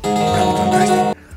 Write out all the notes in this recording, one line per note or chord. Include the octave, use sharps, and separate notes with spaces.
G#2 G#4
D#3 G#4
D#4
F4
F#3 D#4
G#2
G#2 F#4
G#4
D#3 F#4